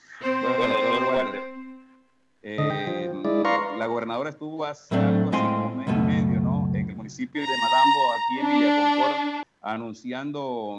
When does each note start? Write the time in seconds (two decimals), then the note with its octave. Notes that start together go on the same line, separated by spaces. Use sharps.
0.22 C4 C5
2.58 D3 D#5
2.70 G5
2.87 F3
3.25 G#3 E4 D5
3.45 B4 D5 F5 A#5 C6 C#6
4.91 A2 F#3 A3 C4 D4
5.32 A2 G#3 C4 F4 G#5 C6
5.87 C#2 F#2 B2 A3
7.41 A#5
8.40 D4